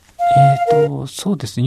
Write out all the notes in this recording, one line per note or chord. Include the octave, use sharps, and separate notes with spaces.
F5
F5
A#4